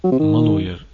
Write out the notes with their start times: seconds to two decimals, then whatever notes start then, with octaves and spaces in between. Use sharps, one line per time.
0.04 F#3
0.12 C3
0.20 D#3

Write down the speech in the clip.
ملو